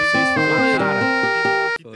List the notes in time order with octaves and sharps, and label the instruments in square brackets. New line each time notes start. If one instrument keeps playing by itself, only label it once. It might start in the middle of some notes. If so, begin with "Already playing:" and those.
Already playing: [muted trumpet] D5
[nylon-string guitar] C4
[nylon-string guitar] D#3 [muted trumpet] C5
[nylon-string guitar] C4
[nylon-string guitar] G3 [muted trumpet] A#4
[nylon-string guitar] C4
G4
G4